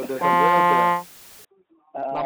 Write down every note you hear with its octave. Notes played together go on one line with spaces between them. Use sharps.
F3